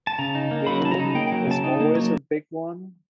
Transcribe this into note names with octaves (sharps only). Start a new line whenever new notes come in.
A5
C#3 A#5
D#4
A#3
F#3 B5
C#3 A5
A#5
D#4
A#3 G5
G5
F#3
C#3 A5
D#4
A#3
F#3